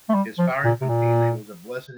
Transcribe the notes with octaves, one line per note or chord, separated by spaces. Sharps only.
A3
G3
F3
A#2
C3
A#2